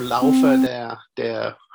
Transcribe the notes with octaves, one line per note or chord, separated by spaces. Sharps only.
C4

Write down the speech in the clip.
Laufe der, der